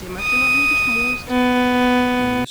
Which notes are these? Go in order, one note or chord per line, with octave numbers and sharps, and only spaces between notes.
D#6
B3